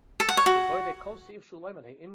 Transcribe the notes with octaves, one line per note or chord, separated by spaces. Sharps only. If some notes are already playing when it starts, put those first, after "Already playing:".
A4
F#5
C#5
F#4